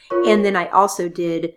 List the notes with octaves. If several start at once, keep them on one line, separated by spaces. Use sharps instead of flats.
F4 A#4 C#5 C#6